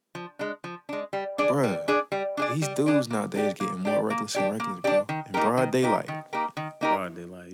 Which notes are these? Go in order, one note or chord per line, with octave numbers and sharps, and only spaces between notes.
F3
G#3 D4
F3
G#3 D4
G3
D4 G#4 D5
G3
D4 G#4 D5
G3
D4 G#4 D5
G3
D4 G#4 D5
A#3
D4 G4 D5
A#3
D4 G4 D5
A#3
D4 G4 D5
A#3
D4 G4 D5
D#3
A#3 D#4 G4 A#4
D#3
A#3 D#4 G4 A#4
D#3
A#3 D#4 G4 A#4
D#3
A#3 D#4 G4 A#4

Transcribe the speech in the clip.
Bruh, these dudes nowadays getting more reckless and reckless, bro. In broad daylight. Broad daylight.